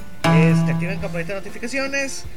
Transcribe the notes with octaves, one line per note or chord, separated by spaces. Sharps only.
E3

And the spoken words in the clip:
Este, activen campanita de notificaciones.